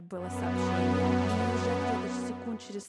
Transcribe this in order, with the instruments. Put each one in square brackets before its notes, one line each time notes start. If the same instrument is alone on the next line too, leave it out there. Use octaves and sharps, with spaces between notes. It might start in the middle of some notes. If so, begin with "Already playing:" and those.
[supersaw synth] F#2 B3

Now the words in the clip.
было сообщение. Mm-hmm. И уже где-то секунд через